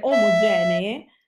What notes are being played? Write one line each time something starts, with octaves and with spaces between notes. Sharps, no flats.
E5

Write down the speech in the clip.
omogenee,